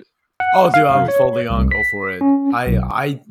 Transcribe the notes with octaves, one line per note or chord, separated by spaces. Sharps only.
F#5
F5
C#5
C2
B6
C#4
B1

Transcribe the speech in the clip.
it. Oh, I dude, I'm fully on. Go for it. I, I,